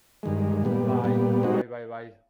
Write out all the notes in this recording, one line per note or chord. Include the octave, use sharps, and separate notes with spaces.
G2 D#3 G#3
A#2 G3 B3
A#2 G3 B3
G#3 C4 D#4 F#4